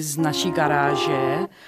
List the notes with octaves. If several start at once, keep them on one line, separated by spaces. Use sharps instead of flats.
C#4 F4
D#4
G#4
G4
G4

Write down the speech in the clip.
z naší garáže